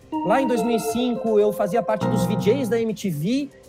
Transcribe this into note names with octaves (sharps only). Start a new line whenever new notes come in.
D#4 A#5
A4 F5 E6
C5
B1 A#4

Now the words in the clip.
lá em 2005 eu fazia parte dos VJs da MTV